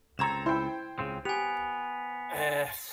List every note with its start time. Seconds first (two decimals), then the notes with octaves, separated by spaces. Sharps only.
0.19 C#2 C4 A4 A#5 G#6 E7
0.46 E4 C5 G5
0.99 C#2 C#3 C4
1.25 B3 G4 G#5 F7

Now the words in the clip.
Uh,